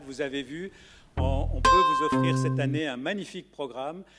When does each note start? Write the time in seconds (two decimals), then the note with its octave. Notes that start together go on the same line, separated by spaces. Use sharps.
1.17 E1
1.65 C5
2.12 C3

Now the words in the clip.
vous avez vu, on peut vous offrir cette année un magnifique programme